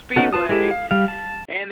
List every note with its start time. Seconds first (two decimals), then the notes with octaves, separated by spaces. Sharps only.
0.16 B3 C#4 D#4 F#4 A4
0.33 F4 B4 A5 D#6
0.49 G#3 E4 G4 A4
0.71 F5
0.91 G3 F5
1.08 A5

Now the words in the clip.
Speedway and